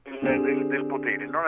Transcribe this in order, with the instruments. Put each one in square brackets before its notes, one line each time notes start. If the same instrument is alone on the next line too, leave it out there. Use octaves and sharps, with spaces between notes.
[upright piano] D3 C4 G4 G#4 E7